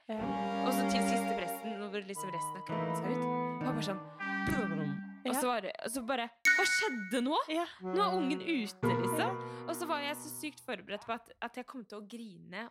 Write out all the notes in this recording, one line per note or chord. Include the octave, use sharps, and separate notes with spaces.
G3 C#4 A#4 F5
D#3 B5
E3 A3 A#3 D#4 E4
B3
D#3 D4
G3 C#4 G4 G5
F#6 A#6 C#7
F#3
B2 A#3 A#4 B5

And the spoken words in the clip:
Ja. Og så til siste pressen, når liksom resten av kroppen skal ut. Det var bare sånn Og så var det og så bare Hva skjedde nå? Ja. Nå er ungen ute, liksom. Ja. Og så var jeg så sykt forberedt på at, at jeg kom til å grine